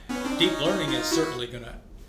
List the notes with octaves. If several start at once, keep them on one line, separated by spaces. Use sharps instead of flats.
B3 C#4
C4 D4
C#4 D#4
C#4 D#4
D#4 F4
E4 F#4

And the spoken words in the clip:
deep learning is certainly going to